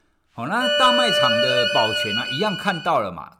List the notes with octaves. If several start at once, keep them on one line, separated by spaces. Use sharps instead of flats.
D5 F#6 D#7